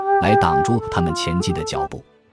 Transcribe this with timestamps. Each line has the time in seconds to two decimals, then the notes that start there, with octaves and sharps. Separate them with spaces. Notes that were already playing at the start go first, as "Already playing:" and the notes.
Already playing: G4
0.78 A4
0.98 G4
1.09 F4
1.40 A4
1.49 G4
1.58 A4
1.72 G4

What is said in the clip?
来挡住他们前进的脚步？